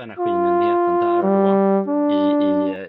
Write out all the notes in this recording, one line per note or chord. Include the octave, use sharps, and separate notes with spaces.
F4
G3
D4